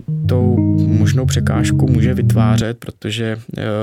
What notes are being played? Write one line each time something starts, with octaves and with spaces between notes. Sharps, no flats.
D#3
G2
G#3
D#4
D#3
G2
C#3
F2
G#3
D#4
C#3
F2
G3
A#2
A#3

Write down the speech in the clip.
určitou možnou překážku může vytvářet, protože uh,